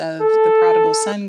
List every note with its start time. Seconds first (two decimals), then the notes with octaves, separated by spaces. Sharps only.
0.21 A4